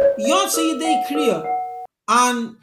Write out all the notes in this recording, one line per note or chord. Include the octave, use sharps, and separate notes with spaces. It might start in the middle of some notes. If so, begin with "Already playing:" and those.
Already playing: C#5
E5
A#4
F#5
A#4
F#5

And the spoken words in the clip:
yotze yedei kriya. On